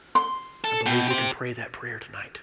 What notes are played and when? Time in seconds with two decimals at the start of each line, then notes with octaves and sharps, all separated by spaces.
0.15 C6
0.64 A4
0.86 B2 G5
1.08 G4 C5